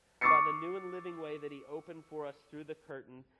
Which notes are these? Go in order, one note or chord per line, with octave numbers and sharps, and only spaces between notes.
C#6 D6 E6 A6 C7 C#7